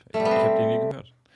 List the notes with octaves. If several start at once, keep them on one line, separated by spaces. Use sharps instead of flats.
A3
G3
B3
C4